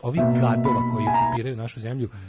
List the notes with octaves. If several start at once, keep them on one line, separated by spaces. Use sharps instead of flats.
B2 A#3 E5
B5
G#5
A#5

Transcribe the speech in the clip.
ovih gadova koji okupiraju našu zemlju